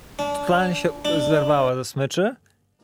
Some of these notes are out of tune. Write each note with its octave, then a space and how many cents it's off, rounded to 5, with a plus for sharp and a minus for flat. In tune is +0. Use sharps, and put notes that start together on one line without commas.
D4 -30
D4 +15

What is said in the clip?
totalnie się zerwała ze smyczy